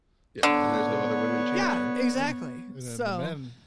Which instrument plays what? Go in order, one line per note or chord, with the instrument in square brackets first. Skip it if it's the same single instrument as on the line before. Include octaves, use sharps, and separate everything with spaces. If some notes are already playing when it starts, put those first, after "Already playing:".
[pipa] D3 [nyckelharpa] B3 C#5